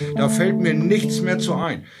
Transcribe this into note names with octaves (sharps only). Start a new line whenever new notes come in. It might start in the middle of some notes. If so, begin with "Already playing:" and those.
Already playing: D3
A3
F3
D3
F#3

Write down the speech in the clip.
Da fällt mir nichts mehr zu ein.